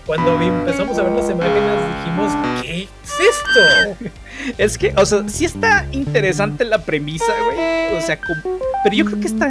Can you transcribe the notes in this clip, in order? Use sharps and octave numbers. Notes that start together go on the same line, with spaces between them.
G2 B2 B5
C#4 C#7
C#2 G5
C#2 C#3
D4
B2
D5
G6
A#1
C#2
G#3
D#1
G2
C#2
D3
D3
A#4
E4
G6
F#4
C5
G5
G#3
A3